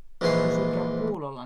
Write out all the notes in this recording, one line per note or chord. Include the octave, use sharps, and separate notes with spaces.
A#1 G#2 E3 C6